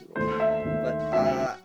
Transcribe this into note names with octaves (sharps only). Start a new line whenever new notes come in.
D#2 D#3 A3 C5
E5
D#2 D#3 A3
D#2 C#3 G#3 C4 F#4 E5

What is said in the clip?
we want. But uh,